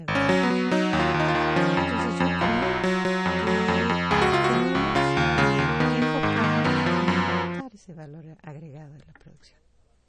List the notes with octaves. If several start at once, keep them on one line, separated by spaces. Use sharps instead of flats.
G#1
C#4
F#3
B3
F#3
F#3 D#4
D#2
F4
D#2
D#4
F4
D#3
F3 C#4
F2
F3
F2
B1 F4
F#3
F#3
F#3
F2
F#3
F2
F2
C#2 G#4
F#4
C#2 F4
F#4
F3
C#2
C#3 F4
D#2
C#3
D#2
A#3
D#3 B3
D#3
G#2
A#3
D#3
F#2 B3
F3
F#2
F3